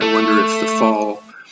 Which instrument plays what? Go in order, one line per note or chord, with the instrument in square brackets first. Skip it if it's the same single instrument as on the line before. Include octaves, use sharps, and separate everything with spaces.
[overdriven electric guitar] A3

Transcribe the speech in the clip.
I wonder if the fall